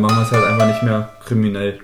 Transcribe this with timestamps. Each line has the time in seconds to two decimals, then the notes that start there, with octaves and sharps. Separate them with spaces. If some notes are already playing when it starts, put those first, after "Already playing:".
0.09 D#6
0.34 D5
0.60 E5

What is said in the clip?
machen wir es halt einfach nicht mehr kriminell.